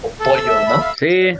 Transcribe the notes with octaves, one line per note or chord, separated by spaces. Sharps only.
A4
E6
E5
B5
F5